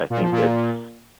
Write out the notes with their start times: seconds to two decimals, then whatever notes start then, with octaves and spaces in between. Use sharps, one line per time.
0.10 A#2
0.21 F3
0.32 A#2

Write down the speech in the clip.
I think that,